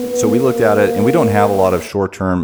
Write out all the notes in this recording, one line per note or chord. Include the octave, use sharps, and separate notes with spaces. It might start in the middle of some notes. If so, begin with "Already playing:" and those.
Already playing: B3
A#3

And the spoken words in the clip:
So we looked at it, and we don't have a lot of short term.